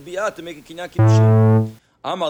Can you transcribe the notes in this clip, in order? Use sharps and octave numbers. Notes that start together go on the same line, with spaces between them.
A2